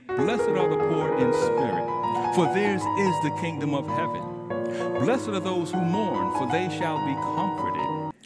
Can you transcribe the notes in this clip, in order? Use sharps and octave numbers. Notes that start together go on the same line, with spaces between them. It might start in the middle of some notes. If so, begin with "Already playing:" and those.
F#4
F2 G#4
A#4
D#3
G#4
F2 G#4
G#4
A#4
D#3 B4
A#4
B4
A#2 A#4
G#5
F3 G#5
B5
A#2 A#5
F#5
G#5
F3
F#5
G#2 G#5
B5
A#5
D#3
A#5
G#2
D#3
A#2 B5
F3
A#2 C#5
F3 C#5
C#5
G#2
F3
G#2 F#5
A#5
F3
B5
G#2 G#5
F#5
D#3
A#5
G#2 A#5
B5
D#3
A#5
F#2 B5
A#5
D#3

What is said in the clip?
Blessed are the poor in spirit, for theirs is the kingdom of heaven. Blessed are those who mourn, for they shall be comforted.